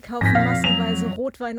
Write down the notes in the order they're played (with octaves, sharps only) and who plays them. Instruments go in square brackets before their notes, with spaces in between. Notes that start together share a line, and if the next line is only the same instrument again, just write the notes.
[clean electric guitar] F2 [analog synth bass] G#2 [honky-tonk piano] A#6 B6
[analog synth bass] A#2 [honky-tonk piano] F5
[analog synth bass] F#3 [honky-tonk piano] F7